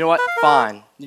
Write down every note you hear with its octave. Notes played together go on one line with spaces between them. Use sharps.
B4
F5
A#4